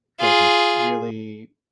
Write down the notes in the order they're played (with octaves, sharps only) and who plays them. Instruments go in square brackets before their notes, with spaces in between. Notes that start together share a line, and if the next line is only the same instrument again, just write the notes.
[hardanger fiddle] F4 G#4